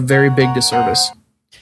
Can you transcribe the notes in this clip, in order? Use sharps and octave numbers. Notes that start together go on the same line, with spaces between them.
A#4 C#5 F#5 C#6
A#4 C#5 F#5 C#6
C5 F#5 A#5 D#6